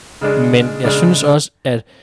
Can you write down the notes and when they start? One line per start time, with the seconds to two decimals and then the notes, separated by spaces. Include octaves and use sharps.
0.21 C#3 G#3 D4
0.84 C#3 G#3 D4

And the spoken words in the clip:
Men jeg synes også, at